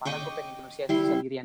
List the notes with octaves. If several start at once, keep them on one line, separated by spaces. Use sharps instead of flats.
D#5 G5 C#6 D6
G3 E4 C6